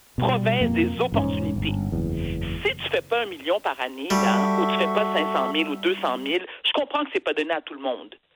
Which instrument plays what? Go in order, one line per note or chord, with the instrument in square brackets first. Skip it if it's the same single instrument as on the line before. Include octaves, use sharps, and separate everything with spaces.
[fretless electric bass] B2 G3
F2 A#2 A#3
E1 G#2 C#4
G1
F#1 E2
[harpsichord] G3 [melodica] F#4 A4 E5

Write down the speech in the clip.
province des opportunités. Si tu fais pas un million par année, là, ou tu fais pas 500 000 ou 200 000, je comprends que c'est pas donné à tout le monde.